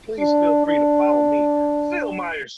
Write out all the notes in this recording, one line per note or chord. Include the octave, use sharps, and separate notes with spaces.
D4
D4